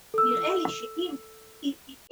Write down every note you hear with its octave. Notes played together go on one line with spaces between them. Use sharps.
A4 E6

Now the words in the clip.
נראה לי שאם אם,